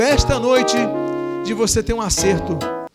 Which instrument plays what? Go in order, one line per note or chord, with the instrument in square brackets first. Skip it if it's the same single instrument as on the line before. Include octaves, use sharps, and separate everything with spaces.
[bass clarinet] B2 [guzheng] A#3 G#4
[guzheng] D#4 [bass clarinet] G4
[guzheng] C#3
[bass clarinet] F4
[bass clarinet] F2 [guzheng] E3 C#4 C5
[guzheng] B3 E4